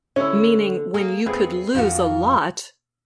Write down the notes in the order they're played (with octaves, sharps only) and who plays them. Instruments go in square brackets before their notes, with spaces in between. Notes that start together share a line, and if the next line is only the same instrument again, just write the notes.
[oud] D3 [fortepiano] C#4 E4
[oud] A#3 [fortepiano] G#4
[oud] E2 [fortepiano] B3 C4 G#4
[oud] F2 F4 F#4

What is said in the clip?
meaning when you could lose a lot,